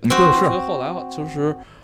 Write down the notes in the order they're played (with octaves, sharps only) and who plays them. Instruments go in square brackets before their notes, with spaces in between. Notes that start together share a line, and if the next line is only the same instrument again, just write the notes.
[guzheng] C4 F#4